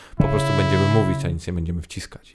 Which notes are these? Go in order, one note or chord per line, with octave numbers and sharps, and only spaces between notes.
C#3 E4